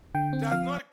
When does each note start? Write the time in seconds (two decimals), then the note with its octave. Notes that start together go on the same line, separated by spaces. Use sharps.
0.15 D3 G5
0.33 C4
0.52 F3 F5